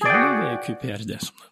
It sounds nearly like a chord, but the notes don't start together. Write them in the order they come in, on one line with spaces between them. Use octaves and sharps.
G#4 D5 G5 F#4